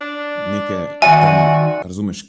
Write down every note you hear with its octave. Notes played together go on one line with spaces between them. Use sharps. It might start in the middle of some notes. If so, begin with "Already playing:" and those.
D4
D#3 F#4 D5 E5 G#5